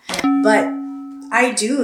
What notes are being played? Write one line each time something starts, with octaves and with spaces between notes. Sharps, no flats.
C#4